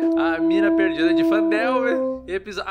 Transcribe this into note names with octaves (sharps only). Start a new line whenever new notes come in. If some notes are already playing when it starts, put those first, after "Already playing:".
Already playing: E4
E4
E4
C4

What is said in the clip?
A Mina Perdida de Fandelver. Episódio...